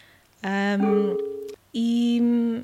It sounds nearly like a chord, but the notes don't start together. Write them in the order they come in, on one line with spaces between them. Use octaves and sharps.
C#4 A4 G#4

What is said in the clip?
Ahm, e,